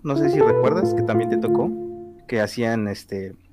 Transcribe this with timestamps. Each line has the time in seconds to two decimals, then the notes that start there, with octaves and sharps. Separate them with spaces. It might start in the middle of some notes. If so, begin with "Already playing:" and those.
0.16 E4
0.25 F4
0.33 G4
0.41 A4
0.50 B2 B4
0.66 A3 A4
0.83 A2 F4
0.98 A2
1.15 A3 F4
1.32 A3
1.47 D3 F4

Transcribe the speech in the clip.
No sé si recuerdas que también te tocó que hacían este